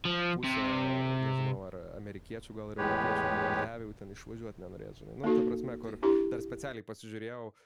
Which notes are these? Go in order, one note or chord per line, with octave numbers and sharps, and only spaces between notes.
F3
C3
E2 A2 G#3 G4 B4 C#5
A#3 D#4 F#4 A4
D4 E4 G4 C6